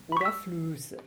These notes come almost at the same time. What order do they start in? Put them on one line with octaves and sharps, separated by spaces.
B5 C#6 B6 E6